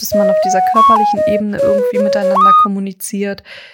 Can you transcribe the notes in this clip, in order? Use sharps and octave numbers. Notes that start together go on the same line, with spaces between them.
D#5
F#5
C#6
G#5
D#5
C#5
B4
B4
C#5
C#5
C#6
D#6